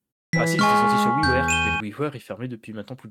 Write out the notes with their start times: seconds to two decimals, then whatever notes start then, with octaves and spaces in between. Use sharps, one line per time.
0.33 E3 B6
0.59 G#3 G#5 C#6 F6
1.23 E2 G6
1.48 D#7 E7 G7